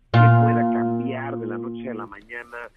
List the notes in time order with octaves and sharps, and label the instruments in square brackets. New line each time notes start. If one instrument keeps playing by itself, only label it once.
[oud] A#2 F4